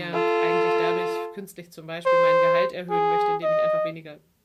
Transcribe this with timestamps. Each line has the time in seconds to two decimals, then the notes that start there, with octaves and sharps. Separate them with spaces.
0.13 F4 A4
2.06 C5
2.90 G#4
3.43 D#5